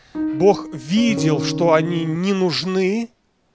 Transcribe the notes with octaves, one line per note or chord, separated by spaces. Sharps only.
D#4
C#4
C#3
D#3